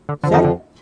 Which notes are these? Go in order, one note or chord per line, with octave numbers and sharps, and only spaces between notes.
D3
F2 D3 F3
D#3
D3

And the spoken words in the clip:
certo?